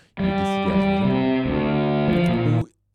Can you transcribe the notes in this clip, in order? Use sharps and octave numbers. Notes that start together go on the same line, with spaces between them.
G3
G3
C3
D2
F3
A#2